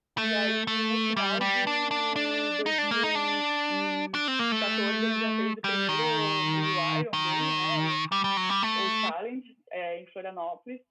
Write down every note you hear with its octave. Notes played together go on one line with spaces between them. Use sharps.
A3
A3
G3
G3
D4
D4
D4
D#4
D4
A#3
D#4
D4
D4
C4
A#3
A3
G3
D#3
D#3
G3
G3
F#3
G3
A3